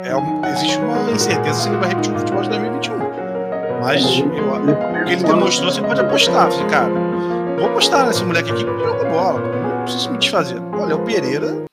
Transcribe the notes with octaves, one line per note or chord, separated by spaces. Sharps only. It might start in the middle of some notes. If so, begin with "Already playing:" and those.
Already playing: F#3
D#3
G#5
D#3
F#3 F#5
G#5
D#3
C#5
D#3 B4
G#3 A#4
A#4
A#2
F#4
A#2 G#4
A#2 B4
F4
G#3
F#4
G#3 F4
A#2 D#4
D#4
A#2 F4
F4
C#4 F#4
C#4 A#4
A#3
A#3
C#4 G#4
F#3 F#4
C#4 A#4
C#4 D#5
A#4
B2 B4
C#4 A#4
F3 G#4
B3
B4
G#3
B3
D#5
G#3
F5
F3 F#5
C#3 F5
B3 D#5
B3 B4
C#3 C#5
G#3
D#5
C#3
D#5
C#4 C#5
A#4
F3 B4
F3 A#4
G#3
F3
F3
F3
A#3
C#4
A#4
A#3 B4
C#4 G#4
A#4
F3 B4
A#2
C#4
A#2
A#2 B4
B4
A#2
C#5
C#4 F5
B3 F#5
A#2
C#5
B3
G#4
B3 F#4
B3
F#3
C#4
F3
F3
G#3 G#4
A#4
F3
B4
F3 C#5
D#3 B4
D#3 A#4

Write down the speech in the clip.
É, existe uma incerteza se ele vai repetir o futebol de 2021. Mas, é, mas ele, eu, ele o que ele demonstrou, você pode apostar. Assim, cara, vou apostar nesse moleque aqui porque jogou bola, pô. Não preciso me desfazer. O Pereira,